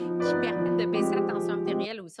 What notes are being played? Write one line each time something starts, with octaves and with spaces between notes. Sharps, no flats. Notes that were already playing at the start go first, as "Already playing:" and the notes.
Already playing: F3 B3 D#4
B3 D#4 B4 D5
F3
G#3 C4 G4
F3
G#3 C4 G4